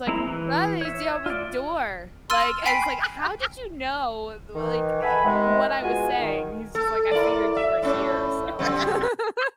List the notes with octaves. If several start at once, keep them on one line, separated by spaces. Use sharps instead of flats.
G#3 A#3 C4 E4 A#5
E3
C#5 E5
F4 D5
C6 E6 F6 A6 D#7
G5 G#5 B5 B6 C7 D7
D#3 E3
A4 B4 E5 F#5 G#5 B5
C3 D#3 G#3
G#3 B3 F4 F#4 G#5
D#3
A4
E4 A#4 D5
E5
A2 C#4
C#3 G3 C4